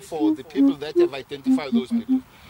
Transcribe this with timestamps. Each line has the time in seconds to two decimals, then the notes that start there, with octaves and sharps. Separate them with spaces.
0.20 D#4
0.57 C#4
0.96 F4
1.46 C4
1.72 A#3
1.91 A#3
2.09 C4